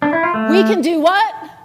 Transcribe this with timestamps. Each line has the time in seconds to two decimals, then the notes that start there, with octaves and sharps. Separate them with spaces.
0.02 D4
0.13 E4
0.23 F4
0.34 A3